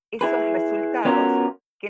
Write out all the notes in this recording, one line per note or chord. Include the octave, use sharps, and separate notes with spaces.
E4 G#4 B4
B3 C#4 F4 F#4 A4 A#4